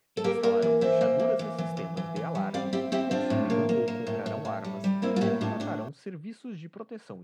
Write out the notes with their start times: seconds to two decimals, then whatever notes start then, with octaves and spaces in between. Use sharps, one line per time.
0.17 A4
0.24 A#3 G4 A#4
0.43 A#3 A#4 D5
0.62 E3
0.81 E3 C5 E5
1.01 A#3
1.20 A#3
1.39 E3
1.58 E3
1.77 E3
1.97 E3
2.16 E3
2.35 G3
2.54 C4 D5 F5
2.73 C4 E4 G4
2.92 C4 E4 G4
3.11 C4 D4 F4
3.30 A2
3.50 A#3
3.69 A#3
3.88 A#3
4.07 A2
4.26 A2
4.45 A2
4.65 G3
4.84 G3
5.02 A#3 C4 E4
5.16 F4
5.21 A2 E4 G4
5.41 A2 D4 F4
5.60 A2 D4